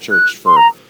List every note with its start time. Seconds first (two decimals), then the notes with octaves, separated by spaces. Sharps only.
0.11 F#6
0.46 C6
0.56 A#5